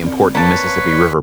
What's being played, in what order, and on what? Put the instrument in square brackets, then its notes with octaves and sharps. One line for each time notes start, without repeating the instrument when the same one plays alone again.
[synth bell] C4 D5
[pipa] A#3 A5 [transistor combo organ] B4 C#5
[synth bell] D5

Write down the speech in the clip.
important Mississippi River